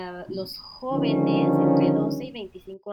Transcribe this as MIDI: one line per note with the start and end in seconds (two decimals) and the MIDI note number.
0.92 2.33 50
0.92 2.33 51
0.92 2.33 53
0.92 2.33 55
0.92 2.33 61